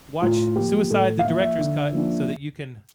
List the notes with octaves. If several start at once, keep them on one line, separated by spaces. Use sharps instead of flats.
A2 F4
F3 A#3 G4
A2 A4
F5
F3 A#3 E5
E5
D3
F3 A#3 D4